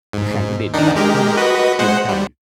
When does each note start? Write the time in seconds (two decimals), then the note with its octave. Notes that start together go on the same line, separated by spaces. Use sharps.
0.13 G#2
0.74 D#3 D4 D#4
0.96 G#3 G4 A#4
1.37 F#4 B4 D#5
1.79 G#3 C5 F#5
2.09 G3